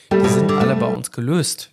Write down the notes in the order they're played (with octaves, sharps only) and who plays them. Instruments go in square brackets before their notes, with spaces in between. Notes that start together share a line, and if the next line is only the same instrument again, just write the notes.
[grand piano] G3 [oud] A3
[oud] B2
D3
A3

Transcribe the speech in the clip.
die sind alle bei uns gelöst.